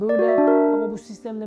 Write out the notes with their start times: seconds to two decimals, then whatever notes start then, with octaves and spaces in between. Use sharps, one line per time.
0.09 D5
0.19 F#4
0.28 E5
0.38 D4
0.47 A#4